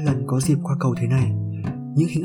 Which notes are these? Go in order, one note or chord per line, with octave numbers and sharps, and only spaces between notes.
C#3 B3
F3
G#2 E3
C#3 B3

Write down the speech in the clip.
lần có dịp qua cầu thế này, những hình